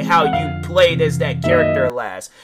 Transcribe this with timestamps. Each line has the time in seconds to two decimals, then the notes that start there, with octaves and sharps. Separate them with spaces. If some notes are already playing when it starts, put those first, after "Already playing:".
Already playing: C#3 E3 G#3 C4
0.22 F#5
0.33 F2 D3 F3 F5
0.89 F2 C3 E3
1.44 F#2 D#3 F#3 A#3 D#4 E5
1.51 D#5
1.58 E5